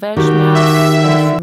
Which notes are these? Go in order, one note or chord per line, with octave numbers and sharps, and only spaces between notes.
D#3 F#4 G4
E5
D3